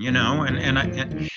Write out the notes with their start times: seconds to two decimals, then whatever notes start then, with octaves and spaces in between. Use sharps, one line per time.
0.07 F#2 B2
0.48 C#2 G2 A#2 E3
0.64 D#1 D2 F3
0.81 E2 A2 E3 F3
1.11 D2 D#3